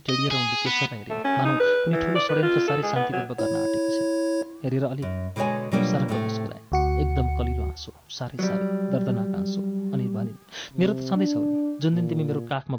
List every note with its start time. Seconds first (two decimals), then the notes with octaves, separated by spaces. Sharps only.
0.09 D#5
0.31 G#4
0.66 B3
1.10 A3
1.24 C#4
1.45 D#4
1.60 B4
1.93 E3
2.15 D5
2.29 B4
2.43 F4
2.68 A4
2.83 G#3
2.95 B3
3.13 F#3
3.38 E4 C#5
5.02 F#2
5.36 B2 D3 G#3 F#4 C#5 G#5
5.71 B2 F#3 G3 A#3 D4 F4
6.09 A2 C3 A3
6.72 D2 F#4 C#7
8.39 F#3 G3
10.74 C3
11.14 D4
11.92 A#2